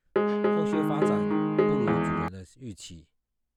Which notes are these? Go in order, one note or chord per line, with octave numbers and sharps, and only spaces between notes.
G#3
G#3
D#3
G#3
D#3
G#3
E2